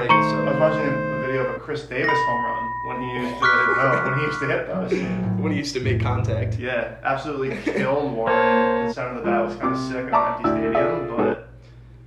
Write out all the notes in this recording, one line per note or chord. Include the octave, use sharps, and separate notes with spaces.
D#3 A3 C5 A#5 C#6 C#7
B5 A#6
C#6 D6 F6 F#6 B6
F#3
A#1
A2
B1 F2 A2
A#3 C5 C#5 A5
F3 G#3
C3 D6
D5 E5 A5 A#5 C#6 D6
D2 A2 E4 D5 E6
F4 G#4 A4 D5 E5
G#2 B2 B3 G#4 A4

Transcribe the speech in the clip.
of, I guess so. I was watching a, video of a Chris Davis home run when he used to hit no, when he used to hit those. when he used to make contact. Yeah, absolutely killed one, and the center of the bat was kind of sick in an empty stadium. But